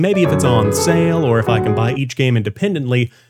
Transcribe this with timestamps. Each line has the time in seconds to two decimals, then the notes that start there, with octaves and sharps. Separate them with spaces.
0.14 D5
0.24 F#2 D3 F#3 C#5
0.45 B4
0.65 G#4
0.77 A4
0.87 G#4
1.47 D2 D3 F#3 F#4
1.67 G#4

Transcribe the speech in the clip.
Maybe if it's on sale or if I can buy each game independently